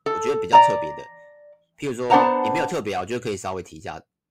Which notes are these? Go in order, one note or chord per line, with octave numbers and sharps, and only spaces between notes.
A4
D5 A#5
B3 D4 C5 F#5 A5 A#5